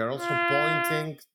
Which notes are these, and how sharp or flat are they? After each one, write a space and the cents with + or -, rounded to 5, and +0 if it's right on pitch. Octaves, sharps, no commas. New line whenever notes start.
F4 -25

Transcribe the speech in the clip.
are also pointing